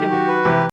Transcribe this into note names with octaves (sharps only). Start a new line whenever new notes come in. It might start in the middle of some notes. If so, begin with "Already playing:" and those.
Already playing: D#3 F#3 G4
F#4
B4
C3 E3 G4